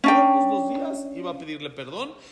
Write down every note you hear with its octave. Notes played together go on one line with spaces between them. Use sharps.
C#4 D4 G5